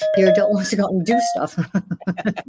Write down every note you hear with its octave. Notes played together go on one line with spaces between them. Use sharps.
D#5
D5
D#5
F5